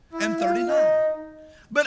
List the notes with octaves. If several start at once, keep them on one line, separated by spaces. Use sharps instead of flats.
E4
F4
D#4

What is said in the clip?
and 39. But